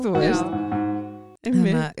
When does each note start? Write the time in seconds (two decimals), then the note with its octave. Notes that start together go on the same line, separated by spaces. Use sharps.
0.15 G#2 F#4
0.34 E3
0.53 G#2
0.72 G#2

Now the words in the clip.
þú veist. já, Þannig